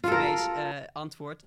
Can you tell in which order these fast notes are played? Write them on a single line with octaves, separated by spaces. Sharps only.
F4 A4 A#4